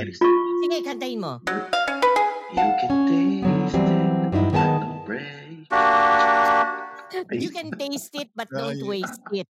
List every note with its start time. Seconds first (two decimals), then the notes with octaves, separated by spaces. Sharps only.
0.21 F4 C#6
1.47 F#3
1.73 F5
1.88 C#4
2.02 B4
2.16 G#4
2.57 F5 F#5 A5
2.90 C#4
3.42 D3 F#3 B3
3.74 E3 F#3 G3 C4
4.32 G2 F#3 D#4 E4
4.53 D#3 G#3 B3 G5 A5
5.72 A#3 D4 F#4 G4